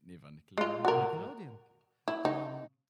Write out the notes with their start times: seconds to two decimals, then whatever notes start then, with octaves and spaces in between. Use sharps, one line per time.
0.58 G#3 F4
0.85 F#4 A#4
2.08 E4
2.25 D#4